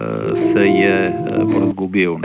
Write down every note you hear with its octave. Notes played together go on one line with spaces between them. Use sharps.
A#2 F3 G4
F4
E4
G4
F4
A2 F3 E4
D4